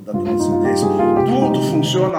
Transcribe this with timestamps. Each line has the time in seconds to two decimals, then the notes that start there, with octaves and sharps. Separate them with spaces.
0.13 G2 F4
0.26 F4
0.30 A#3
0.40 D#4
0.48 G2 F4
0.65 F3 G4
0.82 G2 G#4
0.99 A#3 F4
1.16 C3 G4
1.34 G#3
1.42 D#4
1.50 C3
1.67 D#3
1.85 C3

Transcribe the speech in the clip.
da transcendência. Tudo funciona